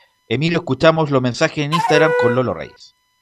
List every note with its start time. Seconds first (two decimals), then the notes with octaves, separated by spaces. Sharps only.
1.73 C6
1.78 A5
1.83 A#5
1.88 F#5
1.93 B4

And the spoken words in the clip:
Emilio, escuchamos los mensajes en Instagram con Lolo Reyes.